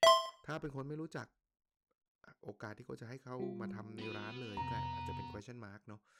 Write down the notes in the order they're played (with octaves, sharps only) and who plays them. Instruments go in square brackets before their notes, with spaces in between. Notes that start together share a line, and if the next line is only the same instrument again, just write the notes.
[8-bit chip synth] E5 C6
[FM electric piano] G3 F4
[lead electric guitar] B3 B4
[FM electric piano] F2 C3 [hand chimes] A#5